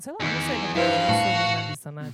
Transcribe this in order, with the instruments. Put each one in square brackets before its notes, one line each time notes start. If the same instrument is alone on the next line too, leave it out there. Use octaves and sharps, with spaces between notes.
[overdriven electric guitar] E2 [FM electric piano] D#3 D#4
[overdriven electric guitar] G2 [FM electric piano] E4 B4 C5 [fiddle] F5
[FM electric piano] A2 A5 [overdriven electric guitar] F#4